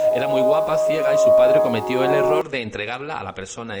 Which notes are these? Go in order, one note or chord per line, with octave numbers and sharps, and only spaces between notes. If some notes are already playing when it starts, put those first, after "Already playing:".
Already playing: B3 D#4
G#4
G#3 D#4 B4
C#5
G#3 C#4 D#5
D#5
C#5
B4
F#3 B3 D#4 G#4
F#3 D#4 F#4